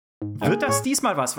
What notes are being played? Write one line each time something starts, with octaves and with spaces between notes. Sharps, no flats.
G#2
A#3 D#4 G#4
A2 C#5